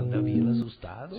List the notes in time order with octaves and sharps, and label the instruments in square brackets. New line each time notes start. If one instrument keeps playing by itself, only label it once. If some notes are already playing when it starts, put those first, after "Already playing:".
Already playing: [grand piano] B2
[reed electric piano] D#4
A#3